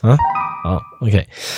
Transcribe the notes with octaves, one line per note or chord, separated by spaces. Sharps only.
A#5
G5
B5
D#6
D6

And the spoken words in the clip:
Ja, ja okej.